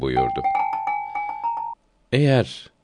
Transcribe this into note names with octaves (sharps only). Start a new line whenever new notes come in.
G5
G5
G#5
A5
A5
G#5
G#5
A5
A#5
A5